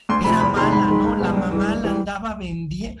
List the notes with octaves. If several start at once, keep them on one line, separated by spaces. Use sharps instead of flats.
D2 C6
C3 F3 B5
E2 B5
C3 D#3 G#3 C6
G#2 B5
D#3 G#3
C#2
B2 G3
G2
E3 G#3
G2
E3 G3